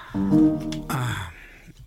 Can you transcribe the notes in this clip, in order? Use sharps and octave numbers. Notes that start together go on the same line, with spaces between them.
G2
D#3 A#3 D#4